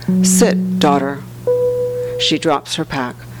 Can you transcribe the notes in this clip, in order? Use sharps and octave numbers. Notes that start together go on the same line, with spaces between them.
F#3
B4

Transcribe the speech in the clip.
Sit, daughter. She drops her pack,